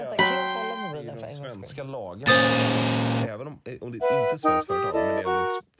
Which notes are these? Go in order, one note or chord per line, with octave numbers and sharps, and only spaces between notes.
F#3 G5 B5 C6
A#2 C#4 C5 D#6 A6
B4 E5 F#5
D#4 A#4 G5
G4 D#6
E4 A4 D5 D#5
F#4 A#4 C#6